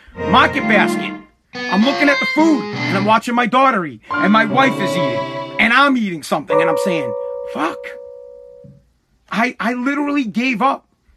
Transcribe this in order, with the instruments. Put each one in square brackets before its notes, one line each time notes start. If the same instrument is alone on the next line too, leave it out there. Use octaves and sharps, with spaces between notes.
[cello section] F2 B2 A#4 C5 D#5
D#3 G3 A3 A#3 F4
[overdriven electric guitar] B3
F4 C#5
C5
G#3
B2 D4
[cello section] D3 A#3 [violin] D4 [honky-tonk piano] C6 F6
[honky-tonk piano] C3 [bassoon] C#4 [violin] E4 C#5
[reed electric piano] B4 C#5 A#5 D6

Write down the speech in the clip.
Market basket. I'm looking at the food and I'm watching my daughter eat and my wife is eating and I'm eating something and I'm saying, fuck. I, I literally gave up